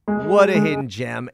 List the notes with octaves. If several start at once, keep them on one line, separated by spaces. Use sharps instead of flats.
G#3
G#3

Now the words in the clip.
what a hidden gem.